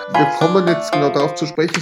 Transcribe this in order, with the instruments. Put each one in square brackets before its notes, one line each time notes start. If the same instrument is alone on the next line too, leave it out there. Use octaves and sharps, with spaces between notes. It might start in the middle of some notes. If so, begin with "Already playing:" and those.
Already playing: [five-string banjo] D4 B4
[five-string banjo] F4 [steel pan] G#5 B5
[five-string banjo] D4
A3
F3
F3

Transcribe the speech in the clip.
Wir kommen jetzt genau darauf zu sprechen.